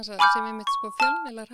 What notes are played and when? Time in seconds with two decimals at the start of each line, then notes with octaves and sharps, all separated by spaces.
0.19 G#5 B5 D6 F6 G6
0.67 C#6
1.00 A5 F6